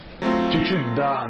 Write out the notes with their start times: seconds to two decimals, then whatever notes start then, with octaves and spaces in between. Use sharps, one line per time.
0.22 F#3 A3 C4 F4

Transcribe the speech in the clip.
чуть-чуть, да,